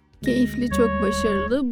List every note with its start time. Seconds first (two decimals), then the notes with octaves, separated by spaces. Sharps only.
0.22 D2 G#3 A#6
0.71 D#2 G3 C#5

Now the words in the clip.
keyifli, çok başarılı.